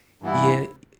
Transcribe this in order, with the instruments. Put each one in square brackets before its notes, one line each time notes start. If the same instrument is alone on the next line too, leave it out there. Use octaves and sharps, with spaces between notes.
[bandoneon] G2 E3 B3 E4